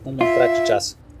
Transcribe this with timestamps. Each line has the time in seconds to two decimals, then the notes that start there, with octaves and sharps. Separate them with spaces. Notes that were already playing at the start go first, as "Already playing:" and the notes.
0.21 F4 E5